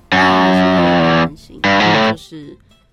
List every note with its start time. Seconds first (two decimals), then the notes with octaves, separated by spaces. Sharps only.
0.12 F#2
0.78 F2
0.99 E2
1.65 G2
1.80 G#2
1.94 A2